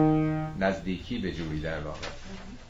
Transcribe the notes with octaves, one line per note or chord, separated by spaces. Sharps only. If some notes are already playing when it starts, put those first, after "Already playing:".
Already playing: D#3